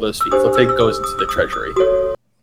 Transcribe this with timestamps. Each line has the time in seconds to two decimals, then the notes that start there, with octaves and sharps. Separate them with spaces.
0.21 E6
0.31 D4 G4 C5 D#6
0.55 E6
0.69 E6
0.81 D#6
1.04 D#6
1.19 E6
1.29 D#6
1.53 D#6
1.76 F#4 A4 C#5 D#6